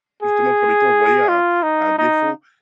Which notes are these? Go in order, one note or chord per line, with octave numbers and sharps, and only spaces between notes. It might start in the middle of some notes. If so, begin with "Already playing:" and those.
G#4
F4
D#4
D#4